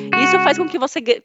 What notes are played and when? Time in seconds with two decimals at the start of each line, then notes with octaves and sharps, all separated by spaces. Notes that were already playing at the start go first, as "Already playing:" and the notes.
Already playing: C#3 G#3 C#4 G#4
0.13 F#4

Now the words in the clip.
isso faz com que você